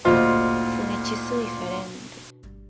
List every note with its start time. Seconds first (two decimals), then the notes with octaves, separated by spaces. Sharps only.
0.05 D2 A#2 F4 C5 D#5 F6